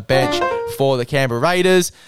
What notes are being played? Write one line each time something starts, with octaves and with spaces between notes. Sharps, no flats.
F#4
D4
F4
C5
A#4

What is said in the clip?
bench for the Canberra Raiders.